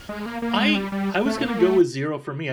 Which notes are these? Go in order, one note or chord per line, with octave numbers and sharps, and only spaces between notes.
G#3
A#3
A#3
G#3
G3
G3
A3
A#3
A3